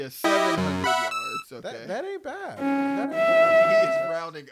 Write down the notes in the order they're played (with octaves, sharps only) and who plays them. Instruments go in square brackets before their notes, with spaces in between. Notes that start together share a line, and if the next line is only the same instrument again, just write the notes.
[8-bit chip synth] E4 G4 D#5
F#2
E5 F#5 B5
E6
[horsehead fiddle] C#4
E5